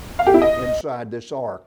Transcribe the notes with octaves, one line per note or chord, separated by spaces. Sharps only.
F5
G4
E4
D#5